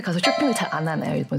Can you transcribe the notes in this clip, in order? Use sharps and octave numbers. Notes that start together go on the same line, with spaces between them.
D5 E5 F5 G5 C6 E6